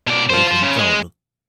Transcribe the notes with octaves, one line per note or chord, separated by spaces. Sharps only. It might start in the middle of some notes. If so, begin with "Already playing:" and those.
B2 D5
F4 C5
F4 C5
C#3
G#3